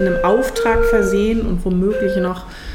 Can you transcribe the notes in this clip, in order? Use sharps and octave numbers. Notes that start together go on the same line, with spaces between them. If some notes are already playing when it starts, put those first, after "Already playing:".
Already playing: C5
A#4
C5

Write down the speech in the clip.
einem Auftrag versehen und womöglich noch